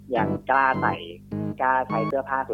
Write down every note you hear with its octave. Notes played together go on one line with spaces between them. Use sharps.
G2 D3 F#3 B3 E4 A5
C6
G2 D3 F#3 B3 E4
G#2 D#3 G#3
D#3 G#3 C#6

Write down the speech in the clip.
ยังกล้าใส่กล้าใช้เสื้อผ้า